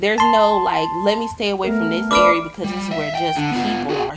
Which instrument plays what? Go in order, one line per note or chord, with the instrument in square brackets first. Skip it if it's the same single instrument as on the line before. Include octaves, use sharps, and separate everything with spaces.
[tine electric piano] A5 C6
[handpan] A3 B3 A#4
[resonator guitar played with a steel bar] D4 B4 [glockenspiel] D6 F6 D7
[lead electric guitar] G3
D#5 E5
G5
D3
B3 F4
F#4 G#4